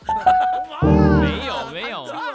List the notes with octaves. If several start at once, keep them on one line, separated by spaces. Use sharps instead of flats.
A5
F#5
D#2 D3 G3 D4